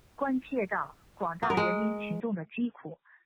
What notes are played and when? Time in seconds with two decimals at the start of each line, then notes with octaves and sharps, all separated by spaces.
1.43 B3
1.50 A#4
1.57 G#3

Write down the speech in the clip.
关切到。广大人民群众的疾苦，